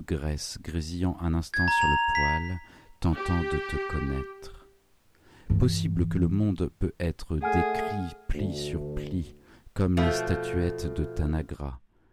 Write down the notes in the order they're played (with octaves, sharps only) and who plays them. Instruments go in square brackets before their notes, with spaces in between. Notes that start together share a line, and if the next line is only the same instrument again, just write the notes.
[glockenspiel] G#6
A#5
F7
B6
[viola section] G4
[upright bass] G2 E3
[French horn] A3 [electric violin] G#4 [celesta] F#5 G#5 F6
[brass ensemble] D2
[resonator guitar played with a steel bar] B2 F3 A3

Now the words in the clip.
graisse grésillant un instant sur le poil, tentant de te connaître. Possible que le monde peut être décrit pli sur pli, comme les statuettes de Tanagra.